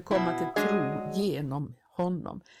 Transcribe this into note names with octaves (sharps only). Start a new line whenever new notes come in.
B2 E4
F#3 G#3 D4 G#4 D#5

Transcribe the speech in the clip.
komma till tro genom honom.